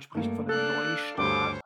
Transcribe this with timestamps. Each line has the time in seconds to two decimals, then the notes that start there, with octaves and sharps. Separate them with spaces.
0.15 G2 A3 A#3
0.49 D4 A4 F5 F#6
1.17 D2 G2 C5 C#5 D6